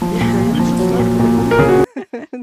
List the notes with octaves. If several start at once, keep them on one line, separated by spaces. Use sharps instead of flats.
F3
A#2
A#2
F3
F#3
A#2
A#2
A#2
A#4
C#3 G#4
F#4